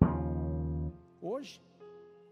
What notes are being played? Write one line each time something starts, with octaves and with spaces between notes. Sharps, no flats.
D#2 C#3 F3